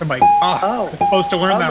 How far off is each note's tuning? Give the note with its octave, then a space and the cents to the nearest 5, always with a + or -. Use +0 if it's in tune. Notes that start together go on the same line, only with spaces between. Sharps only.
G#5 -15
G#5 -45